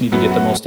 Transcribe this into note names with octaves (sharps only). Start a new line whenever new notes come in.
F#2 F#3 B3
F#4